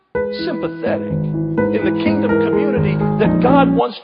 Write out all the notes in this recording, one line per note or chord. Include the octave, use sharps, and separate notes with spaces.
G#3 B4
E3
E3
G#2
G#1
E3
G#2 B4
E3
G#2
E3 A#4
G#3
G#1
G#3 G#4
A#1 D#4
A#1 C#4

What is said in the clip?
Sympathetic. In the kingdom community that God wants